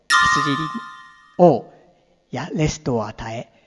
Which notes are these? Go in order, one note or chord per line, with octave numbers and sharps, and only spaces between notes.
C6 D6 D#6 F6 A6 A#6